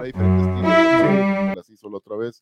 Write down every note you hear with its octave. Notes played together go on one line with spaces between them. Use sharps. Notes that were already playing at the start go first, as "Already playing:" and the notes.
F#2
E4
G3